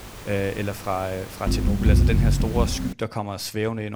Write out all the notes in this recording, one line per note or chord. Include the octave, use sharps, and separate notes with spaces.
G#1 F4
G3
B1 F2
F#1
D#1
F#3 C4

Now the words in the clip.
øh, eller fra, øh, fra Tjernobyl, altså den her store sky, der kommer svævende ind